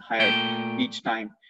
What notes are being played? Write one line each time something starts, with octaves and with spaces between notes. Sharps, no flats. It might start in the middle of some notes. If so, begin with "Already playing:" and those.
A#2 A3 G5